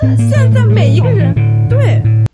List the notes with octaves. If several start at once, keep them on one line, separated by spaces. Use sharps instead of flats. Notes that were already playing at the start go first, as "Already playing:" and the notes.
A2 C4
A#3
A2 A3
G#3
A2 G3
F#3
A2 D#3
E3
A2 D3
A2
A2